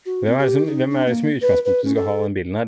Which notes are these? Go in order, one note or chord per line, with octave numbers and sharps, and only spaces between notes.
F#4
C4
G4
D#4
D4
A#3
B4
B4
C#4
A4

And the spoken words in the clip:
Hvem er, som, hvem er det som i utgangspunktet skal ha den bilen her?